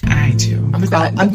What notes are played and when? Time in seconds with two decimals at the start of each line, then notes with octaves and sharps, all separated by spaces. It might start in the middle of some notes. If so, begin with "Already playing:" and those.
0.03 A2 F3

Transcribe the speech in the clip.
I do. I'm, call- that, I'm